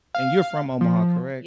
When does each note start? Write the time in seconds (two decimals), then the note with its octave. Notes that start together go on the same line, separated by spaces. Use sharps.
0.15 F5
0.81 F3